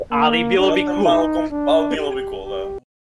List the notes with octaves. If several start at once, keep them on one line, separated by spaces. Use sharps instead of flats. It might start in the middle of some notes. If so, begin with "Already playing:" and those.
A#3
D4
D#4
D4
G4
G4